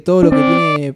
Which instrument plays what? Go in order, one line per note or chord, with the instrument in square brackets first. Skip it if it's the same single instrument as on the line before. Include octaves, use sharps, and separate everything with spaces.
[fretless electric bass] D4
[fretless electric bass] C4 [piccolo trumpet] D5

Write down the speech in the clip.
todo lo que tiene